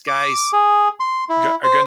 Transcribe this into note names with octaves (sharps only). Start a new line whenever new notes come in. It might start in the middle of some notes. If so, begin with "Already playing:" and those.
D6
G#4
C6
E4
C5